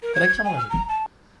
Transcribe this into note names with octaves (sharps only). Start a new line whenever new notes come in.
A#4
G#6
G#6
G#5
F6
A#5
A5